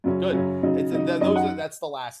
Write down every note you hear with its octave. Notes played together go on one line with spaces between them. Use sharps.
F#2 C#3 F#3 C#4
F#2 C#3 F#3 C#4
C#3 F#3 D#4
C#3 F#3 D#4
F#2 F#3 D#4 D#5
F#5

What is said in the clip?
good. It's and then those are that's the last.